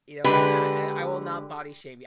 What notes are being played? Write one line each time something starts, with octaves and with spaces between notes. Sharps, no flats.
D3 G#3 G4 B4